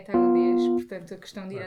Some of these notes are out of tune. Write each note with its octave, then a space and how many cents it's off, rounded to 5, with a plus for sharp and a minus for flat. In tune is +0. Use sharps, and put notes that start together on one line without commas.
B3 -15 F4 +0